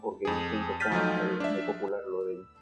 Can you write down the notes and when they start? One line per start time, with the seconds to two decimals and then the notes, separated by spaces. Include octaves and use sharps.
0.25 F2 G#4
0.80 F6 G6 A6 B6 D#7
0.92 F3 F#3 A3 D#4
1.40 D4 E5